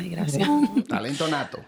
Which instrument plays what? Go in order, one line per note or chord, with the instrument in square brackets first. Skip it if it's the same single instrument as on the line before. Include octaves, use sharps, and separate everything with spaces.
[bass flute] G#3
D3
C#3
G3
D4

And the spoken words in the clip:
Ay, gracias. Talento nato.